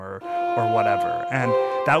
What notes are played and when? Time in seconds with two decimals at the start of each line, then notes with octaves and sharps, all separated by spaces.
0.24 F4
1.41 G4 C5